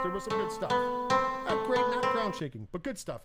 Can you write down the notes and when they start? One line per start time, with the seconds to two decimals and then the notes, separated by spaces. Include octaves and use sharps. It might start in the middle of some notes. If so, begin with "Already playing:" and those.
Already playing: C4
0.30 A3
0.70 B3
1.10 C4
1.49 A3
1.76 B3
2.03 C4